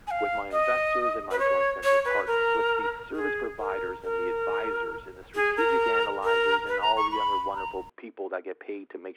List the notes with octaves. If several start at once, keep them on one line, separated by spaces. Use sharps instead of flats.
G#5
F5
D#5
B4
C#5
C#5
B4
A#4
G#4
A#4
A#4
G#4
A#4
A#4
B4
A#5
C#6
B5
A#5